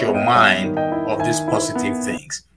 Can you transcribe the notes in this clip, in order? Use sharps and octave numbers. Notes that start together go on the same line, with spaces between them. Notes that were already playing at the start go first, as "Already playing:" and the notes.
Already playing: D#3 E4 B4 C#5 D#5 E5
B3
D#5 G5
G3 C#5 E5
D#3
D#5 G5
E4
D#3 E5 G#5
E4
B3